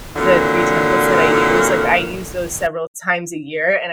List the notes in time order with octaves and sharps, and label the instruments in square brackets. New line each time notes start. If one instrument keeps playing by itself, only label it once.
[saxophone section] A#2 D3 E3 F#3 C4